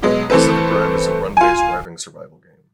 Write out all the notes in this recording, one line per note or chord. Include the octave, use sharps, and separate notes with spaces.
B2 F#3 G#3 B3
E3 A3 C4 A4 B4
F4 G#5